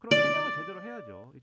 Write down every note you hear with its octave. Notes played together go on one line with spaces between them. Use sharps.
D5